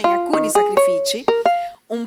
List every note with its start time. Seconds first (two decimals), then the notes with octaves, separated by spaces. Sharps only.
0.04 F4
0.33 D#3
0.55 G#4
0.77 C#5
1.28 A#4
1.46 F5